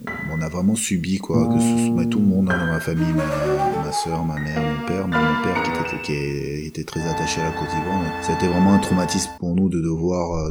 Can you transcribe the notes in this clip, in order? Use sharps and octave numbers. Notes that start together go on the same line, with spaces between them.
B6
A#2
G6
D#4
C#5
D5
F#4
G5
A4
G#5
A#6
A#3
A#3 B5 F6 A6
E2 A#5 C#7
E7
C2 F2 A5